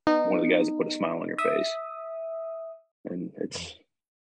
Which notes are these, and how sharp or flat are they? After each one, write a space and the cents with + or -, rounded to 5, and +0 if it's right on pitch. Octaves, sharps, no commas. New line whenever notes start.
B3 +0 D#4 -20
E5 -10 D#6 +0